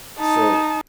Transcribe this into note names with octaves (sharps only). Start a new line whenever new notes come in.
D#4 A5